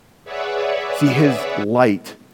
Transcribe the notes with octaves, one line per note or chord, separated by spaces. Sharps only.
G#4 B4 C#5 D5 E5 F#5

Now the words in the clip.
See, his light,